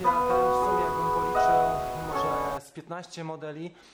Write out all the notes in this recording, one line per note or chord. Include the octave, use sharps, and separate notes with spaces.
B3 B4 F5
F#4
G#4
D#5 E5 F#5
C#4 A4 C#5